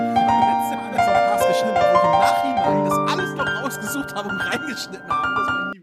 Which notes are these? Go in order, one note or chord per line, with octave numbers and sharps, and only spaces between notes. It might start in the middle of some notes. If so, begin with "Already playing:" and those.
Already playing: A#2 A#3 D4 F5
G5
A#5
G5
F5
D5
F5
C5
F5
D5
C6
A#5
G5
F5
G5
D3 G3 D4 A#5
D6
G6
F6
G6
F6
F6
G6
F6
D6
F6
D6
F6